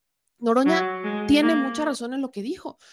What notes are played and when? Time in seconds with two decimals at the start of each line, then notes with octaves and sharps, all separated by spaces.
0.66 F#3
1.04 G#3
1.42 A#3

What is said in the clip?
Noroña tiene mucha razón en lo que dijo.